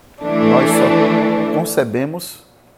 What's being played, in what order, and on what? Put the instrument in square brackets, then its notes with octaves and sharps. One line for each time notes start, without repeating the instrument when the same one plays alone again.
[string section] E3 A3 D4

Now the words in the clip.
nós só concebemos